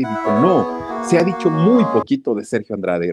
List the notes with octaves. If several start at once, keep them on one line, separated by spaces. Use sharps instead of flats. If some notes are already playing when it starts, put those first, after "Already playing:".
E4 F#5
E5
B3 C#5
C#5
B3 G#4
E4
A#3 F#4
F#4
A#3
C#4
G#3 G#4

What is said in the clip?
Y dijo, no, se ha dicho muy poquito de Sergio Andrade.